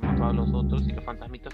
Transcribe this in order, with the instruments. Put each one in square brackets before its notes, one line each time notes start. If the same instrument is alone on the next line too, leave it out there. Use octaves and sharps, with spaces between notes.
[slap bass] C#2 D3 G3 C#4